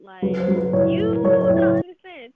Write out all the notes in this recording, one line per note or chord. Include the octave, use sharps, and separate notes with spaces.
F#3 B4
C5
F#3
B4
A2 C#5
A2
F#3 C#5
C#5
A2
C#5